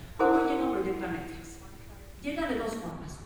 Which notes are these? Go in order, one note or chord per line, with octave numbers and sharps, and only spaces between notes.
E4 F#4 G#4 A#4 C5 F#5